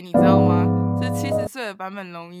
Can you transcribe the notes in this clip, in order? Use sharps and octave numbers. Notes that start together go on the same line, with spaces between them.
G#2 F3 B3 D5 F5
D#5